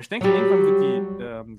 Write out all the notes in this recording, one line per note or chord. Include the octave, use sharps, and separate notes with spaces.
F#3 G3